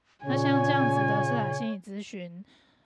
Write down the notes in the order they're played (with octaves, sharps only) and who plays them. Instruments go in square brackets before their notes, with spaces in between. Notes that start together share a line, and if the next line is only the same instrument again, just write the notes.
[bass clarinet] A#2 [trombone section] C#3 [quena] C#5 [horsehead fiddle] G#5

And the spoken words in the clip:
那像这样子的色彩心理咨询，